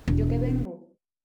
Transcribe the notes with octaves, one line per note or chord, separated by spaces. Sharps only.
E1